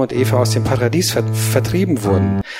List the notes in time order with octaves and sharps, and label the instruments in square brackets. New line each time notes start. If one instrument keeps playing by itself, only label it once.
[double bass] A2
A2
G2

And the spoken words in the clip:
und Eva aus dem Paradies vertrieben wurden.